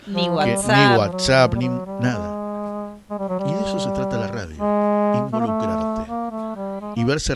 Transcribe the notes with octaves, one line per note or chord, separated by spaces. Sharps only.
F3
G3
G#3
G3
F3
F#3
F#3
F3
G3
F#3
G3
G#3
G#3
G3
F#3
G3
G#3
A3
A#3
A3
A#3
A3
G3
G#3
A#3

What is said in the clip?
Ni que- WhatsApp. ni WhatsApp, ni nada. Y de eso se trata la radio, involucrarte. y verse